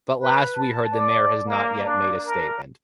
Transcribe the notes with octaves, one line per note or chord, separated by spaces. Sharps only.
B4
A5
D5
A#3
D4
A#4